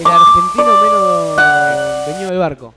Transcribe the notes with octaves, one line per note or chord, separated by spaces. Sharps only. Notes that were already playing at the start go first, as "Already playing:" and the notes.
D6
D5
F#5